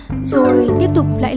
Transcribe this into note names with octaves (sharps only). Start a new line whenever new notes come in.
G1 C4
D4 F#4 G#4 F6
G2 C5 F5
G2 D3 A3 D4 F#4